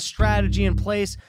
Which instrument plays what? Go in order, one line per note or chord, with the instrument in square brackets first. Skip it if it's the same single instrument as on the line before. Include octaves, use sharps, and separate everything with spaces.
[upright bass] B1 G2